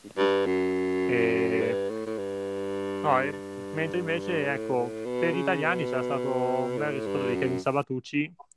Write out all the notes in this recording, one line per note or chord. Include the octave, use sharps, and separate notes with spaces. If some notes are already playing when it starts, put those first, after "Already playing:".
G2
F#2
G2
A2
A2
G2
G2
A2
A2
B2
C#3
B2
A2
G2
F#2